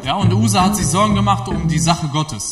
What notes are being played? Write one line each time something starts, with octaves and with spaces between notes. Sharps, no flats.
A2 C#4
C#2 G#3
A1 C#3
C#2 A#2
C#2 E3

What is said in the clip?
Ja, und Usa hat sich Sorgen gemacht um die Sache Gottes.